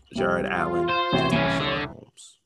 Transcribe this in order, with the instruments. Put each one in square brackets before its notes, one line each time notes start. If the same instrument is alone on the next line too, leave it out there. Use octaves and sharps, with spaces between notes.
[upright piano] C2 G3
[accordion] F4
[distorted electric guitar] C5 [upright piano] E7
[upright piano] A1 C3 F#4 [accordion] C#5
[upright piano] C2 [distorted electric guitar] E3 C#4
[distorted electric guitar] D3